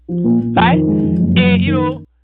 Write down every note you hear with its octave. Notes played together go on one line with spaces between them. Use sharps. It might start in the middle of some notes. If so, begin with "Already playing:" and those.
F3
A#2
A#2
F2
D#3
G#3
F2
F#1
F#2
F#1
D#3